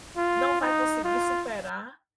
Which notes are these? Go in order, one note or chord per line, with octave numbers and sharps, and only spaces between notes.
F4
D#4
F4